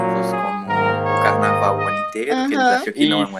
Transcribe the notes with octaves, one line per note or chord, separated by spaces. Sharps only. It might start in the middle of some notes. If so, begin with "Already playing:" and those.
Already playing: A#2 F#3 A#3 C#4
G#4
G#2 D#3 A#3 A#4
C#5
D#5
D#5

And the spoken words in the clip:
exemplos, como o carnaval o ano inteiro, que eles acham que não é um Isso.